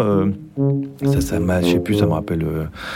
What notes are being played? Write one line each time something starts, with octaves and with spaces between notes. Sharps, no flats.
D#3
C#3
C#3
G#2
F2
G#2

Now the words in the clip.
Euh, ça, ça m'a, je sais plus, ça me rappelle le